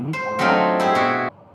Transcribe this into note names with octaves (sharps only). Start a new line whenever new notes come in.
C5
F#3 A3 C4 D4 D#4 F4
E4 G4 G#4
B2 F#4 E5